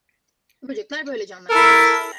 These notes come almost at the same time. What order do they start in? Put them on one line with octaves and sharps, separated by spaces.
A#4 A4 E4